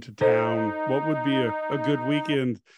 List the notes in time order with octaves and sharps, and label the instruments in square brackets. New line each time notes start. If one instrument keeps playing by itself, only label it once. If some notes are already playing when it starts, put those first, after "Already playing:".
[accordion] D#4 [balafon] A4 C5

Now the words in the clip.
to town, what would be a, a good weekend